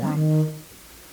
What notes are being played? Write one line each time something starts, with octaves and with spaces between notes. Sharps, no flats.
F#3
C4
D#3